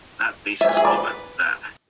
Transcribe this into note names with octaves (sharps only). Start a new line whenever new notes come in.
E5
G#5
G#4
D5
B4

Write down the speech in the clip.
that base is covered, that,